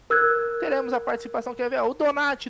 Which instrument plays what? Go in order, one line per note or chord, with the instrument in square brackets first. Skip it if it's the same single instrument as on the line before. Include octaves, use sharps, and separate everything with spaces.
[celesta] A#4 E6 F#6 G#6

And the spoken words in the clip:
Teremos a participação, quer ver? O Donati